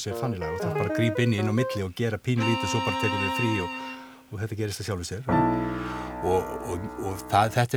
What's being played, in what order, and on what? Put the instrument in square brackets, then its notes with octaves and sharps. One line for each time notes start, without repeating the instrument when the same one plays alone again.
[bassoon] A#2
A#4
G#3
G#4
D#4
B4
F#3
C5
[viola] C4 A#5
[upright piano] B1 E4 A5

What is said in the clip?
sér þannig og það er bara að grípa inn í inn á milli og gera pínu lítið, svo bara tekur þið frí og, og þetta gerist það sjálfum sér. Og, og, og, og það, þetta